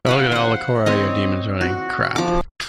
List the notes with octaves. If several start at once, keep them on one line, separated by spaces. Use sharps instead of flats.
F5 F#5 B5
C5 F#5
C4 C#5 D#5
F#4
F3 D6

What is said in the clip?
Oh, look at all the core audio daemons running. Crap.